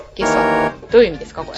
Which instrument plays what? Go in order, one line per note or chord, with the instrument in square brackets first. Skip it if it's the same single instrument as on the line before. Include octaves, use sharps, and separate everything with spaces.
[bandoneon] D#2 D#3 E3 A#3 A#4 C#5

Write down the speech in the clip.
ゲスワット。どういう意味ですか、これ？